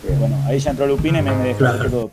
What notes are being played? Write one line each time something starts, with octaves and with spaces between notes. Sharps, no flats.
C#3
D#3
D#3
C#3
G2
G#2
B2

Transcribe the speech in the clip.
bueno, ahí ya entró Lupine y me, me todo.